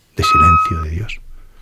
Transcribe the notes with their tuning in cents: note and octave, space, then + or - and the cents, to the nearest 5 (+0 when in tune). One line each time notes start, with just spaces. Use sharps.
D#6 +40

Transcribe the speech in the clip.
de silencio de Dios.